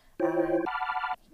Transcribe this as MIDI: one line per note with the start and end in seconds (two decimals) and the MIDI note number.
0.20 0.65 64
0.20 0.65 65
0.20 0.65 72
0.20 0.65 73
0.20 0.65 79
0.66 1.14 78
0.66 1.14 81
0.66 1.14 83
0.66 1.14 86
0.66 1.14 89